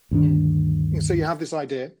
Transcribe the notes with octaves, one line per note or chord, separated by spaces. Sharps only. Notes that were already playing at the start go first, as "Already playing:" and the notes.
D2 G2 D#3 D4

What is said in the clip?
Hmm so you have this idea.